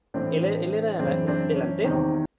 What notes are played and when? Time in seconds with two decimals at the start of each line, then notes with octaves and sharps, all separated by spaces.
0.14 A2 E3 C4 D4
0.99 F#2 C#3 E3 C4 D4
1.27 C4 D4
1.56 C#4
1.83 E2 C3 D#3 C4